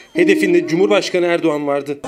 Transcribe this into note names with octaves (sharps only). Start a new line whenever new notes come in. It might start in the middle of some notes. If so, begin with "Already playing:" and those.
D#4